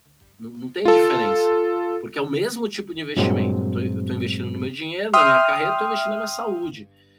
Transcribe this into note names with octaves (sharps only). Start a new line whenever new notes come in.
F4 A4
G2 A#2 F#3 G#3 C4
E5 G5 C6 D#6 F6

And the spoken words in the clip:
Não, não tem diferença. Porque é o mesmo tipo de investimento. Eu estou investindo no meu dinheiro, na minha carreira, estou investindo na minha saúde.